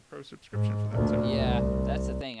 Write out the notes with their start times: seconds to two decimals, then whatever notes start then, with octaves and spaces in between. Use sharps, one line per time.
0.53 G#2
0.91 D2 A#2
1.40 C2